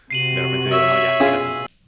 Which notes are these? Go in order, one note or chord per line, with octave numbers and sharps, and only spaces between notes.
C3 F#4 C7 D#7 F#7
C#5 E5 E6
B2 C#4 F4 G#4